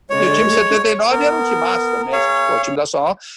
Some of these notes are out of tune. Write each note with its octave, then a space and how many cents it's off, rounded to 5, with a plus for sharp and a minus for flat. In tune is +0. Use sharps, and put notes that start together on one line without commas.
G#3 +0 C#5 +0
B3 +0 A#4 -25
G#4 -35 C#5 +0 F5 -40